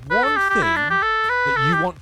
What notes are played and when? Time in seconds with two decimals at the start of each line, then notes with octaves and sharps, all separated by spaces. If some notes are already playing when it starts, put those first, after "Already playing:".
0.10 B4
0.23 A4
0.37 G4
0.50 G4
0.63 E4
0.76 D4
0.90 G4
1.03 A4
1.29 B4
1.56 A4
1.73 G4